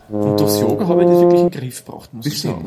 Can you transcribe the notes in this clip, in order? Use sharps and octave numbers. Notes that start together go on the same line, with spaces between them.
G#2
F3